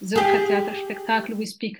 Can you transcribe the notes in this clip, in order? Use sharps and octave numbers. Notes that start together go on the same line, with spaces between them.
G4 G#4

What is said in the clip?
Zürcher Theaterspektakel? We speak